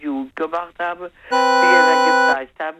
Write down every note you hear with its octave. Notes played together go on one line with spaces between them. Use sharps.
C4 B4 F#6